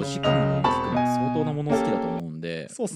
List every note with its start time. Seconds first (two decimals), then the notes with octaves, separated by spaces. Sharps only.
0.02 C#3
0.23 C#2 C#3 D#5 F7
0.64 E1 C4 A5 B5 C#6
0.92 B2 D#5 G#5
1.69 A#3 C#4 G4 A4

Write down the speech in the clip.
5時間のもの聞くのって相当なもの好きだと思うんでそうっすね。